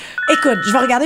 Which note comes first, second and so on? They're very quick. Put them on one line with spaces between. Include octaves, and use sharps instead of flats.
F#6 A6 E6 A#6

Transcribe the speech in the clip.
Écoute, je vais regarder.